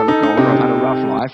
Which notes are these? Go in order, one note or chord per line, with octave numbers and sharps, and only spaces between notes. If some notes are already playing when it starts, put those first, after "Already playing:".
Already playing: A4
D#4
D#4
C3
C3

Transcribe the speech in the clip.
I look older. I've had a rough life.